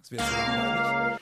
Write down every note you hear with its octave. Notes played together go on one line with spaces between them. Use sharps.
C#2 A#3 F5